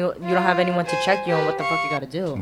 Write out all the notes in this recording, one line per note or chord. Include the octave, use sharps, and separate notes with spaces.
F4
C5 G#5
G4 B4
F5 C#6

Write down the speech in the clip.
you don't have anyone to check you on what the fuck you gotta do.